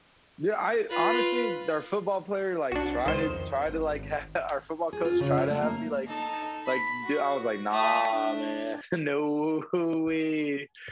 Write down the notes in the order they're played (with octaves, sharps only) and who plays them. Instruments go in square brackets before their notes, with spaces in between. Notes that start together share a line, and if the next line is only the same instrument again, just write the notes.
[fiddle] F4 B4
[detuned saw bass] C2 [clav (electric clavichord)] D4 F#4
[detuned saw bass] C#2 [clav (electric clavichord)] D#3 C5
[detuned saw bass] F2
G#1
[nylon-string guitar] G#4
F4
C#3
E5
A3
A#3
[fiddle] D#4 A4
B5
F#4
A3 D#6
D4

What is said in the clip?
Yeah, I honestly, our football player like tried to try to like have, our football coach tried to have me like like dude, I was like, nah, man, no way.